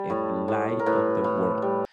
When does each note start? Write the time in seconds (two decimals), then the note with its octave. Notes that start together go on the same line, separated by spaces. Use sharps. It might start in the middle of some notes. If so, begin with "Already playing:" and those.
Already playing: G3
0.10 A2
0.48 A2
0.79 A#4
0.86 A2 B4
1.24 A2
1.62 G3